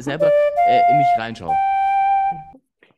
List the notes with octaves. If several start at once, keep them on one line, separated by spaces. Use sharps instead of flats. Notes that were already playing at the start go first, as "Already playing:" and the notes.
D5
F5
G5